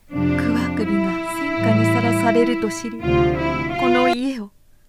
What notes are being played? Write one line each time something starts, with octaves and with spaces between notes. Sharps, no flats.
F2 C3 F3 D4
E4
A2 E3 G3
D2 C3 F3 F4
E4
F4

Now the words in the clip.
桑首が戦火にさらされると知りこの家を